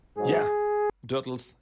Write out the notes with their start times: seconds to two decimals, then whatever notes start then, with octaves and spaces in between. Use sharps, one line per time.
0.15 G#2 F#3 G#4